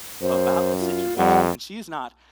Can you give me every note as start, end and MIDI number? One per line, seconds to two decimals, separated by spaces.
0.22 1.04 42
0.22 0.73 72
0.79 1.14 65
1.18 1.50 41
1.18 1.42 55
1.18 1.39 78